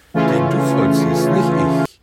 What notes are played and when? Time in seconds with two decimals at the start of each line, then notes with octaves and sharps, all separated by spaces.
0.14 C#3 E3 A3 C#4 F4